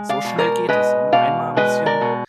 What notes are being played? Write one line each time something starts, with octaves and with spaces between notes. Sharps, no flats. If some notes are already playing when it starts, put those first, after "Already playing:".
Already playing: G#3
D5 F5
B2
A#4 D5
G#3 B4 D#5
B2 D5 F5
G#3 B4 D#5
A#4 D5
B2